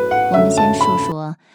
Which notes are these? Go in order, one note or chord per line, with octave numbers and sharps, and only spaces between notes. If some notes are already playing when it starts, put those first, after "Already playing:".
Already playing: A2 F#3 A3 B4
F#5
F#2 D3 A3 E5
A5
B5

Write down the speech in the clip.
我们先说说